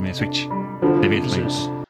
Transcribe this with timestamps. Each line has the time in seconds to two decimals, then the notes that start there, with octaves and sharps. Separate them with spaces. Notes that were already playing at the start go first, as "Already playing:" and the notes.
Already playing: F2 C3
0.19 D4
0.51 G3
0.82 F2 D3 F3
1.14 C3
1.45 D4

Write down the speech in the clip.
med Switch? Det vet Precis. man inte.